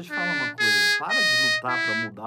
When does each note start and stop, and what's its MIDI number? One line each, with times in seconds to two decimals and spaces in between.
0.10 0.49 62
0.59 0.97 68
1.10 1.56 75
1.68 2.04 64